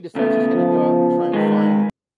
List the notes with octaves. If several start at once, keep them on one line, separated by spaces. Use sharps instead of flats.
C#3 A3 B3
F3
D#3 G#3 B4